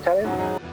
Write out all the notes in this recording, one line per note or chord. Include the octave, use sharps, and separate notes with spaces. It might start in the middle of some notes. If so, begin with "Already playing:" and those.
G#2 F#3 C#4 F#4
D#4 G#4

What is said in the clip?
Challenge,